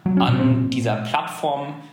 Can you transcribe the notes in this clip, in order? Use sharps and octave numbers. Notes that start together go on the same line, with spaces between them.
F#3
C#4
A#2
C4
A#2